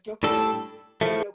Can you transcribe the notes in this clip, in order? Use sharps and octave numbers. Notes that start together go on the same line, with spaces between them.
A2 G3 D4 A4
A2 F3 A3